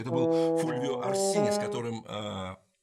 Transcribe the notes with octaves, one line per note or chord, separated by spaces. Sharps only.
E3
B2
G3
G#3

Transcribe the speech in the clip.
Это был Фульвио Арсини, с которым